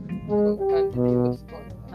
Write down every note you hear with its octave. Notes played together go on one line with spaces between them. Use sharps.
G#3
G4
B2